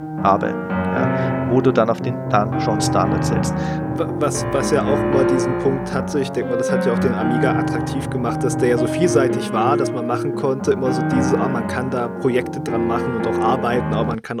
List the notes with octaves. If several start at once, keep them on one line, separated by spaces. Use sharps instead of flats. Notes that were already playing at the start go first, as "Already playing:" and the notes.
Already playing: D#3
F#2
A#3
F#2
C3
F1
F2
F#3
C3
F1
D#3
F1
D#2
F#3
D#3
F1
F3
A#1
G#2
A#1
F3
A#1
F#3
F#2
C#3
C4
F#3
F#2
D#3
F1
D#2
F1
D#3
F1
D#4
A#2
G#3
A#2
D#4
A#2
G#3
F#2
D#3
F#2
G#3
F#2
A#3
F2
D#3
F2
A#3
F2
G#3
D#2
C#3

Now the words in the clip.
arbeiten, ja, wo du dann auf den dann schon Standard setzt. Was, was ja auch immer diesen Punkt hatte, ich denke mal, das hat ja auch den Amiga attraktiv gemacht, dass der ja so vielseitig war, dass man machen konnte, immer so dieses, ah, man kann da Projekte dran machen und auch arbeiten, aber man kann